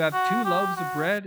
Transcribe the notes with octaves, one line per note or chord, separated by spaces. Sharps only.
F#4
G4
F#4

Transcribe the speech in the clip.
have two loaves of bread